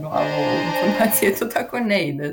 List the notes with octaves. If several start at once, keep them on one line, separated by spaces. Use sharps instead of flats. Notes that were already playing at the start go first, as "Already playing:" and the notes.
D4 C5 D#5 G#5 A#5